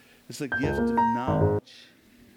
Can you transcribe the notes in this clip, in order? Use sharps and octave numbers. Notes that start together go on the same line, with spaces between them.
G6
C#2
A#3
A#5
G#1
G#2